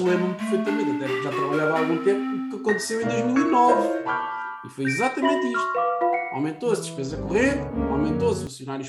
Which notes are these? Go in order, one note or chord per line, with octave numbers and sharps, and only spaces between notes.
G#3
A3
D4
G4
F#4
A#4
C4
A#6
B2 A#3 A#4 D5
E4 C#6 E6 G#6 C#7
E4 F4 A#4 C5 C#5 D#5
A5 B5 C#6 D6 F6 G6
G6 A#6 D7
F#4 E5 B5 A#6 F#7
C6 C#6 F6
B4 F5 D6
F4 B4 F5
F#5 C#7
E3
G#1 G#2 G3 C4
C#2 G#2 D3 D#3 B3 C#4
D2 D3 G#3 A#3 C#4
F#2 F#3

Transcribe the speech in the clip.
lembro-me perfeitamente, até porque já trabalhava há algum tempo, o que aconteceu em 2009. E foi exatamente isto. Aumentou-se despesa corrente, aumentou-se funcionários